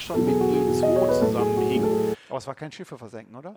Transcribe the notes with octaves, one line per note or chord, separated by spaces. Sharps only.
E2 B2 F#3 A4
G#4
F#4
G#4
E2 B2 F#3
D#5
C#5
B4
A2 F#3 A4
G#4
F#4
A2 F#3 G#4 A4
G#4